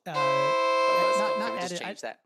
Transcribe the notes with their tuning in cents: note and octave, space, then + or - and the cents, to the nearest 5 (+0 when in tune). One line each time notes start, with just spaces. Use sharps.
E4 +0 C5 +0